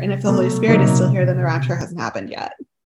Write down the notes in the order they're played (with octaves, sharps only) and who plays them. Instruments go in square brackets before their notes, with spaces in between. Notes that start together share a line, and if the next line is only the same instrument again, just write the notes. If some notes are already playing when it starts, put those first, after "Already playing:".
Already playing: [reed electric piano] C3
[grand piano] B2 F#3 A3
[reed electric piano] C#3 [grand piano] F#3 A#3 D#4
[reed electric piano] C3
B2